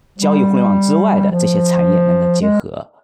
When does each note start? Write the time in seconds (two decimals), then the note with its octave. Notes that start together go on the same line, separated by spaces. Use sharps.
0.19 G3
1.31 F3
2.41 G#3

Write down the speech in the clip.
交易互联网之外的这些产业能够结合。